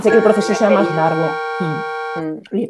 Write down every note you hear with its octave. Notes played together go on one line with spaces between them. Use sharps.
A4 A#4 G5 C#6 G#6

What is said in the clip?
Hace que el proceso sea más largo. Mm. Mm.